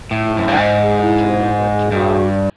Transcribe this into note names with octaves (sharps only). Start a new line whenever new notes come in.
A2 E4
F#2 C5
G2
G#2 D#5
G#4
E4
C5
D#5
G#4
G2 F#4
D5